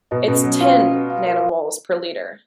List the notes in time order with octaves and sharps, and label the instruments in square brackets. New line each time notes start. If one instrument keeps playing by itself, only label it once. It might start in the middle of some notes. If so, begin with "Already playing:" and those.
[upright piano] B2 [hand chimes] D#5
[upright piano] B2 [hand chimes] C#4
[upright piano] F#3 [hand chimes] C#4
[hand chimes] C#4 [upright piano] F4
[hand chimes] F#4
F#4
F5
A#4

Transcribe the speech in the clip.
it's 10 nanomoles per liter.